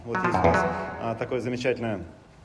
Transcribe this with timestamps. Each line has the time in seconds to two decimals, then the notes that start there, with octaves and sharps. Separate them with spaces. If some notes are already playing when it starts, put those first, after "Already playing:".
0.15 F#3
0.25 F3
0.34 F#2
0.44 E2
0.54 F#3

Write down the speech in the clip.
Вот есть у нас э, такое замечательное